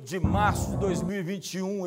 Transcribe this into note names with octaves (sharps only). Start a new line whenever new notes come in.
F2 G#2 B3
A#1 F2 G#2
C2
B2 F#3
F3 A3